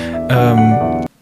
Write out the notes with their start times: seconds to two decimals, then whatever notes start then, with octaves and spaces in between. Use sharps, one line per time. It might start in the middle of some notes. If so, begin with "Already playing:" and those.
Already playing: E2 D5
0.13 E5
0.36 D3 F#3 F#5
0.58 F#5
0.71 D5
0.80 E2 E5